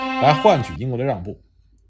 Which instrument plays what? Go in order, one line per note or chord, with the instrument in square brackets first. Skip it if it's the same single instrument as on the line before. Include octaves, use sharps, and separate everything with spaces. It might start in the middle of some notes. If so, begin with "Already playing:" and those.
Already playing: [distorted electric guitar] C4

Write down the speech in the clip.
来换取英国的让步。